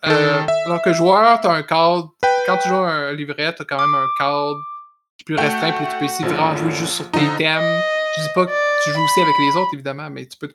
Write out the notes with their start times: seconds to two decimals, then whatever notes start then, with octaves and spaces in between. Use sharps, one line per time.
0.06 D#3 A4
0.48 E5
2.23 B4 G5
3.79 D6
5.37 A3 F#4 F#5 G5
6.22 A#1 F#2 A2 D3 F3
7.13 D3 F3 D#4
7.55 D#5
8.49 D5
8.97 B5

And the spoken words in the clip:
Euh, alors que joueur, tu as un cadre. Quand tu joues un livret, tu as quand même un cadre plus restreint, puis tu peux essayer vraiment jouer juste sur tes thèmes. Je dis pas que tu joues aussi avec les autres, évidemment, mais tu peux te